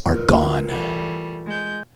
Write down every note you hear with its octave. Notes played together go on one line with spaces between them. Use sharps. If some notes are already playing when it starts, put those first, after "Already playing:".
F4 A#4 B4
E3 G3 A3
G#3 G6